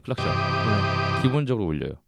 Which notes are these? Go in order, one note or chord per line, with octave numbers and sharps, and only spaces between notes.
G2 C3 E3 G4 D#5 D6